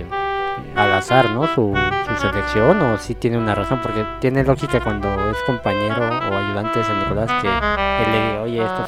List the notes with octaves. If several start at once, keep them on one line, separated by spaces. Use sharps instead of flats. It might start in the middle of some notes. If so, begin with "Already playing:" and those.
G4
F#4
F4
E4
F#4
G4
D4
C#4
D4
E4
E4
F4
F4
F#4
G4
G#4
B4
C5
C#4
D4
D#4
E4
F4
E4
B3
A#3
G#3
G3
F#3